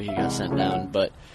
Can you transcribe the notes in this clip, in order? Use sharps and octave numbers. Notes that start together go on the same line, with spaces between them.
E5
C2 C3 E3 G#3 F#5
C#2 C#3 F3 A3 C#4
F#5
F#5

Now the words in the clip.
he got sent down. But